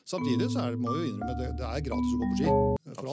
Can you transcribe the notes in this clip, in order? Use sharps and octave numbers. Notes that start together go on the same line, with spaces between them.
A2 B3
D6
D2
B3
G3
D2 B2 G#4 C#5 A5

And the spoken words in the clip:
Samtidig så er må jeg jo innrømme det, det er gratis å gå på ski. For Absolutt.